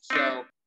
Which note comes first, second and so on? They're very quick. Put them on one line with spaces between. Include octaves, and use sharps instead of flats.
C4 D#4 D4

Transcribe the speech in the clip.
So